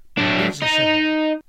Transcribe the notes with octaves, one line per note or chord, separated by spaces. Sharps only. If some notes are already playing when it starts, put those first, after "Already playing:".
F#3 D4
D#4